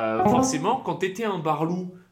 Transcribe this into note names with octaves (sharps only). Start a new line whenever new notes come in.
F#4
G#3
B3
C4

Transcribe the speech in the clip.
forcément, quand t'étais un barlou